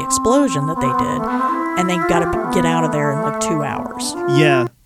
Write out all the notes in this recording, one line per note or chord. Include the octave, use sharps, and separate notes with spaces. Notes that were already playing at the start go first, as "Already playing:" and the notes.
Already playing: C4
B3
C4
B3
B3
A3
B3
C4
E4
F4
G4
F4
A3
B3
A3
A3
B3
A3
B3
D4
F4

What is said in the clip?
explosion that they did, and they got to get out of there in like two hours. Yeah.